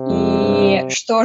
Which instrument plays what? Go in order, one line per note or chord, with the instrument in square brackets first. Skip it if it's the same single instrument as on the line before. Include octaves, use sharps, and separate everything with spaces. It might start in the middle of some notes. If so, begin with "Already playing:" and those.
Already playing: [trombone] C3
[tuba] F2
G2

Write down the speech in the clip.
и что